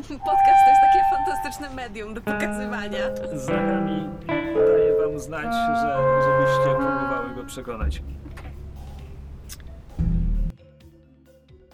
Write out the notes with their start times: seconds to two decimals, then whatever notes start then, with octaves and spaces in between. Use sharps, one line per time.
0.22 G5 A5
2.27 G#3
2.93 C5
3.48 E3 G3
4.29 D4 E4
4.55 A4 C5 D#5
5.43 A#3
5.95 C#3 C5
6.78 C#4
7.81 C#2
9.99 D#1 E3